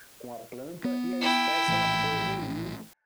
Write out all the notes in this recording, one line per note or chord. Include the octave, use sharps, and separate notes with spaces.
B3
E4 G5
A#1 A2 E3